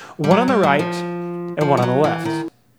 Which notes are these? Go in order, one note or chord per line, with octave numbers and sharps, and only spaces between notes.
G3
F#3
G3
F#3
F3
F3
G3
F#3
E3
D#3